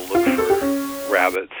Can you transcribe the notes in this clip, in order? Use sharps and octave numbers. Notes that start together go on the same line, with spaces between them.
F4
C4
A4
G4
C#4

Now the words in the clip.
look for rabbits